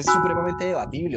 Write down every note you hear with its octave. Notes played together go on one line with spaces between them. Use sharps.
F#4 G#5 B5 E6 F#6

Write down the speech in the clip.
es supremamente debatible.